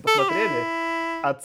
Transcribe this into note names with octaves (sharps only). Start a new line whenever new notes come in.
A4
G4
E4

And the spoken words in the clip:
посмотрели, от